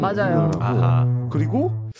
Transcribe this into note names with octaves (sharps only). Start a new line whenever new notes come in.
D#3
B2
A2